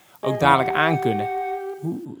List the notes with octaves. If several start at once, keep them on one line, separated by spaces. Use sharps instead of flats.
G#4 D#5
E2 E3 D5 F#5
G4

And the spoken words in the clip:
ook dadelijk aankunnen? Hoe